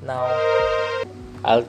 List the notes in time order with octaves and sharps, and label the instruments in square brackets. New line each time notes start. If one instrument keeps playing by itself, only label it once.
[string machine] A#4 C5 [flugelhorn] D#5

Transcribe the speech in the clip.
now? I'll